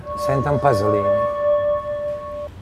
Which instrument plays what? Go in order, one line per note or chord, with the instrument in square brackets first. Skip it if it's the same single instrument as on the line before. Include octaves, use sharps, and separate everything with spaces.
[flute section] D5 C#6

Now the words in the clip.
Szerintem Pasolini.